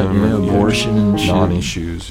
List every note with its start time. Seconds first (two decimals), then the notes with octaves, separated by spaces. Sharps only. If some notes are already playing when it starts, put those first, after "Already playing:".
0.15 C#4
0.32 G#3
0.48 A#2
0.64 G#3
0.81 G#4
0.97 G#3
1.14 D#3
1.30 D#3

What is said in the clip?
racism Yeah, or, you know, abortion and shit. non-issues.